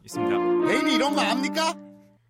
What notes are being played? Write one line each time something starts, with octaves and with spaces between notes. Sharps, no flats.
F3 A#3 D4 F4
D#4
G3 D4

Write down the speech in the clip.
있습니다. 애인이 이런 거 압니까?